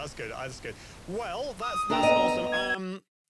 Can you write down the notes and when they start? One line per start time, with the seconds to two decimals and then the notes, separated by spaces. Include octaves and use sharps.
1.62 D#6
1.90 D4 A4 G5 A#5
2.03 B3 D#5
2.52 G#6